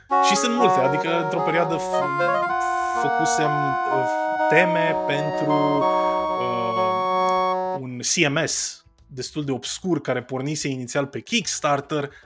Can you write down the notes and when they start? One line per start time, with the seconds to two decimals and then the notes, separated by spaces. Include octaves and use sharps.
0.10 C#4 F#4
0.35 G#4
0.59 F#3 F#4
0.83 A#4
1.05 F#3 A#4
1.38 G#4
1.54 F#3
1.93 D#5
2.01 F4 F5
2.20 C5
2.27 C#5
2.34 D#5
2.42 F5
2.49 F4 F#5
2.95 A#3
3.43 F4
3.91 D#4
4.39 D#4
4.86 F#3
5.17 A#5
5.33 D#4
5.50 C6
5.81 F#3 C#6
6.28 F#3
6.75 F#3